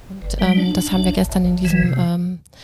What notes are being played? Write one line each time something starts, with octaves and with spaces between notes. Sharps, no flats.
G1
G3
D4
D4
A1
A1
A1
A1
E3
C3